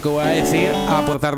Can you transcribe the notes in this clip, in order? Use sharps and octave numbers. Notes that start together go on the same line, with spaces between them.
D2 C#4
D2
D3
G3
D4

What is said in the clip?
que voy a decir, a aportar